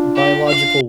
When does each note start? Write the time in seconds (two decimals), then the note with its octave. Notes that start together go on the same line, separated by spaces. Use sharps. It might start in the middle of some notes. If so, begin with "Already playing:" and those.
Already playing: D4 F4
0.16 G4
0.47 F5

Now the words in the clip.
biological